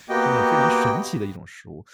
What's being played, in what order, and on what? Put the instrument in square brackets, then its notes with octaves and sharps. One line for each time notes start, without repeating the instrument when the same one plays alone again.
[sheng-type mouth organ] A#3 B3 F#4 G4 D#5 G5